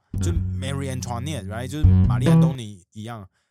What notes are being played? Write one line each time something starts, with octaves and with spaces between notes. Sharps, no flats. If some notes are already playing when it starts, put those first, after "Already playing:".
G2
F#2
F2
F#2
F#2
B2
E3